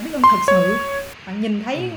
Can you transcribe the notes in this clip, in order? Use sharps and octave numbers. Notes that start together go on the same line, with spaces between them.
C6
C#5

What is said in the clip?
biết ơn thực sự. Bạn nhìn thấy ừ.